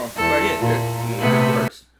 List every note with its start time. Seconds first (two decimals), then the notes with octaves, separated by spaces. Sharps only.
0.17 E2 A4
0.60 A#2
1.20 C3 A3 B3